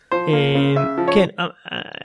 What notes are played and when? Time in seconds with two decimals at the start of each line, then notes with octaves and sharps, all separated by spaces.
0.11 F3 C5
0.33 A#3
0.55 C#3
0.76 C#3 E5
0.98 F3
1.08 C#5